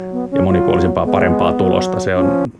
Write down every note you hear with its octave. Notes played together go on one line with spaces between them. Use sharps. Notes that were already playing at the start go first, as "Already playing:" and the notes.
Already playing: F#3
B3
C#4
F#3 F4
G#3 B3
F#3
F3 C#4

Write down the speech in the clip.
ja monipuolisempaa, parempaa tulosta. Se on